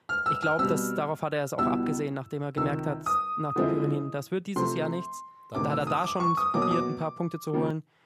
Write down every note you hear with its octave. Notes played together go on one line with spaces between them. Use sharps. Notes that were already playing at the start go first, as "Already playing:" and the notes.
F6
E6
F6
B2 G3 C4 E6
C#2 B2 G3 B3 E4 E6
C#2 C3 D#3 E6
D#6
D3 F3 G#3 C4 E4
C3 F3 A3 C4 C6
D2 C3 D#3 D6
E6
D#6
D6
C#6
D#6
B2 F#3 A#3 D6
D#6
D6
C#3 F3 A#3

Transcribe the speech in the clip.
Ich glaube, dass darauf hat er es auch abgesehen, nachdem er gemerkt hat, nach den Pyrenäen, das wird dieses Jahr nichts. Dann da hat er da schon probiert, ein paar Punkte zu holen.